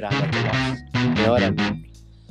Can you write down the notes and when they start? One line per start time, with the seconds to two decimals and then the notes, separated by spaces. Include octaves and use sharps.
0.11 C#3
0.32 A#2
0.53 C3
0.95 B2
1.16 G#2
1.37 G2
1.58 G#2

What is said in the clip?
run at a loss? You know what I mean?